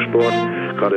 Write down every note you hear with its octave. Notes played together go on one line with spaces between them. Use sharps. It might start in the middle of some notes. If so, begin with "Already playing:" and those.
Already playing: A#2 F3 A3
F4
C3 G3 C4